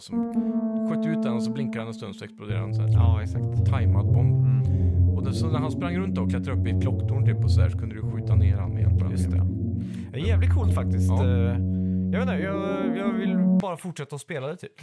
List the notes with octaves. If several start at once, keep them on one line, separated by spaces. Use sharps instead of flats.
A#3
A3
A2
F2
A#2
F#2
F#2
A2
C3
F#2
F2
F2
F#2
A2
A#2
C3
C#3
F2
F#2
F#2
F#2
A2
A#2
F2
A#2
A2
F2
A2
F2
F#2
F2
F#2
A2
A#2
F#2
F2
F2
F#2
F#2
D#3
F#3
C#4
A#3
A3
F#3